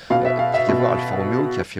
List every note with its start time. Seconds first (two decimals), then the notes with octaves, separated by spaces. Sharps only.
0.10 B2 F5
0.25 E5
0.39 F5
0.54 E5
0.68 B2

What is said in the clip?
t'as qu'à voir Alfa Romeo qui a fait